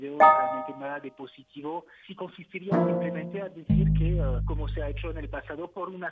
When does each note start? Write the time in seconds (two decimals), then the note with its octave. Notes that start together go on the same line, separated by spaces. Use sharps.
0.20 D#5 G5 A#5 D#6
2.71 E3 F3 A#3 D4 E4
3.70 G#1 D#3 G#3